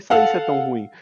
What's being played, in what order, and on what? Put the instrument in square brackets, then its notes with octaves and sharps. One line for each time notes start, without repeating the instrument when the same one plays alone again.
[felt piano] A4 F5 F#5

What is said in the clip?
sair se é tão ruim.